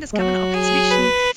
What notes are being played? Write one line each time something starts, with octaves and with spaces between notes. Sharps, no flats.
G#3
F#3 F#4
G#4
B4